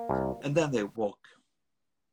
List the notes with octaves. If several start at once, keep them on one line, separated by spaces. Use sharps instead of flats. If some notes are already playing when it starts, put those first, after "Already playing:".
Already playing: A#3
C2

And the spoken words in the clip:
And then they walk.